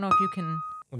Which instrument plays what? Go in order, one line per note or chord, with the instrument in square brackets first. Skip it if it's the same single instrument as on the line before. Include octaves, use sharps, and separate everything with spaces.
[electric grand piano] D#6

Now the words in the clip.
know if you can. Let